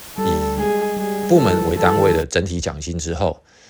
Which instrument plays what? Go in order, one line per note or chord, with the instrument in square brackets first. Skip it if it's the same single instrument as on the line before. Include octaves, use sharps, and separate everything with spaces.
[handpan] G3 [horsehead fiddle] A4
[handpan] G#3 [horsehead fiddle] G#4
[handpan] G3 [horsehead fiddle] G#4
[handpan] G3
[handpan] E3 [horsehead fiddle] A4
[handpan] F3
[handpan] E3 [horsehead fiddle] A4
[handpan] D#3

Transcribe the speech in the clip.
以部门为单位的整体奖金之后，